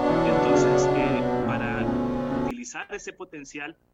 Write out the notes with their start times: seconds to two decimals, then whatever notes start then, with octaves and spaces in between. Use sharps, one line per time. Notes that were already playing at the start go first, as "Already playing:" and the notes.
Already playing: B2 F#3 B3 D4
0.09 E3
0.31 D3
0.53 C#3
0.98 C3
1.43 A#2 D3 F3 A3 C#4
1.80 A#2
1.87 B2
2.31 B2